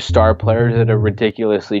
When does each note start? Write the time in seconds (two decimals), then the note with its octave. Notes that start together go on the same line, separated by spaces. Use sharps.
0.09 F2
0.43 G#2
0.59 B2
0.76 A#2
1.02 G2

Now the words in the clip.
star players at a ridiculously